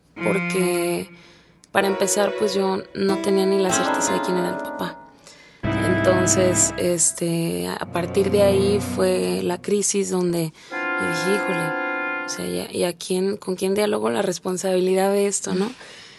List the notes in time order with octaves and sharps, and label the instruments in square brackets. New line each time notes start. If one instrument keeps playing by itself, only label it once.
[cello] F3
[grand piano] E4 A#4 [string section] F#4 B4 E5 [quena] C#5
[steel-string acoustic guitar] G3 E4
[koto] A3 C4 C#4 [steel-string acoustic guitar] G#4 E5 G5
[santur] D4 D#4 B4
[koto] F4
[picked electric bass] C2 G#2 [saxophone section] E3 D#4 E4
[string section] F#2 B2 F3
[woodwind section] B3 C4 D4 E4 F4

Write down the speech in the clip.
porque para empezar pues yo no tenía ni la certeza de quién era el papá. Entonces, este, a partir de ahí fue la crisis donde yo dije, híjole, o sea, ¿y a quién, con quién dialogo la responsabilidad de esto, no?